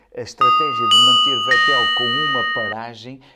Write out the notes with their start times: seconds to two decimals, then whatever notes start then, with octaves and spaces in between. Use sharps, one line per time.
0.41 D#6
0.91 F#7
1.51 A#6